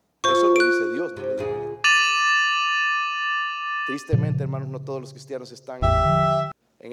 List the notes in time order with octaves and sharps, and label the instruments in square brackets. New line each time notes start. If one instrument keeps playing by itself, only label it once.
[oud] F4 A4 [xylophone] C5 C#6
[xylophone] F#6 D7
[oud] C3
D2 A#2 G#4
[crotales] D6 A6 D#7 F7 F#7
[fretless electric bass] A#2 C#3 F3
[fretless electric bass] G#1 E2 A2 [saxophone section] G4 E5
[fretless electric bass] D3 F3